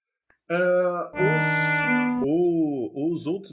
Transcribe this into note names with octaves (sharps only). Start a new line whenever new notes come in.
D#3 D4
B3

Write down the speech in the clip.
Ah, os, o- os outros.